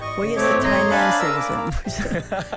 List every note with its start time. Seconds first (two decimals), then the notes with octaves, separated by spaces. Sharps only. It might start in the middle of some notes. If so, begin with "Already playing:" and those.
0.01 D#5 C#6
0.37 A3 C4 C#5 D6
0.64 C#5 D#5 A#5 C6
0.91 D4 F5 G#5 A5 B5 F#6
1.20 A#4 E6
1.37 D6